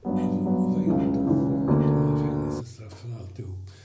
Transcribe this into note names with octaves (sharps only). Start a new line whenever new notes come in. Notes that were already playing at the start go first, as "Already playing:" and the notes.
G2 F#3 B3
G2 F#3 B3
C#2 C#3 E3
C#2 C#3 E3
D2 D3 A#3